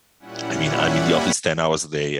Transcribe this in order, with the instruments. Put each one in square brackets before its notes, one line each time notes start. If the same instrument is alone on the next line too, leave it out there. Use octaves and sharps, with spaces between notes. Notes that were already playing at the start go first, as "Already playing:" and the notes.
[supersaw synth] A#2 G3 C#4 E4 F#5
B5
B5